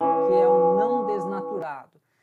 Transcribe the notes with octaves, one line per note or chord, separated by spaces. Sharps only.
E3 C#4